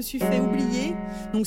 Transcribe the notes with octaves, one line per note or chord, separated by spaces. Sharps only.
F#3 G#3